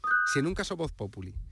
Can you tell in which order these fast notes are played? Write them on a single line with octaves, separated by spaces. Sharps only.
D#6 G6 F#6